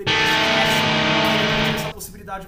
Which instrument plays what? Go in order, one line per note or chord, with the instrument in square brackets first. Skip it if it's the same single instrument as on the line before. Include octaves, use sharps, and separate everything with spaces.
[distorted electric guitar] D#3 A3